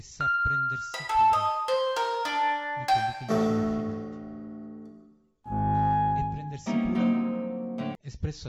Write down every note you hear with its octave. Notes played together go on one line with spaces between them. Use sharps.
F6
B5
A4
D#5
C5
A#4
D4
G5
A1 D2 A2 F#3 A3 E5
G#1 G#5
G3 A#3 B3 C#4 D#4 E4
D3 F#3 A#3 C4 D#4
A2 D3